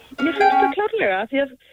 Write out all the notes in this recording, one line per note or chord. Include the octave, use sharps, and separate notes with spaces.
C#4 F5
G#4
G5
C#4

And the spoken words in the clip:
mér finnst það klárlega því að